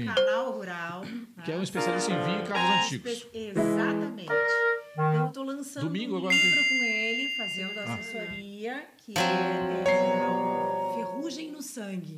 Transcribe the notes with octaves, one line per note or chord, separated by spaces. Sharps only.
C5
A#3 D4 F4 G#4 A#4
G2 D3 F3
C4 G#5 A#5
E3 G#3 E4
A#4 D5
D#3
C7 F7
F3 F#3 C4 F#4
B2 G3 B3 C#5 A#5 C7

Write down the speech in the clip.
no canal Rural. Que né? é um especialista em vinho e carros antigos. Espe exatamente. Então eu estou lançando Domingo, um livro tem... com ele, fazendo ah. assessoria, que é, é um Ferrugem no Sangue.